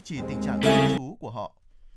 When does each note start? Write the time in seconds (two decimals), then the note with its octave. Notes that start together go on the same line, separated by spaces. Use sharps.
0.16 D#2 G#3 C4
0.63 C2 C#3 G#4 A4 E5